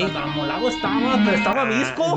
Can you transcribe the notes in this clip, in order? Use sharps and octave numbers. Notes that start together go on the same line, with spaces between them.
D#4
D#4
C#4
A#3
G#3
A#3